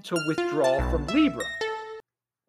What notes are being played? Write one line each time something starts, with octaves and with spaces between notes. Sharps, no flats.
F6
F4
A5
B1
E5
A#6
A4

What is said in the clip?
to withdraw from Libra.